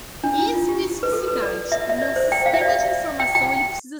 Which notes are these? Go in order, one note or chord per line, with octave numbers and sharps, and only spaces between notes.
D4
E4
F4
G4
B4
A4
B4
D5
E5
E5
D5
C5
G5
F5
E5
D5
E5
G5
G5